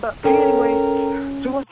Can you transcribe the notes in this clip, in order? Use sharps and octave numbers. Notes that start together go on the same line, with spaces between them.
C#4 A4 A#4 G5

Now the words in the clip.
but panty wastes. So what's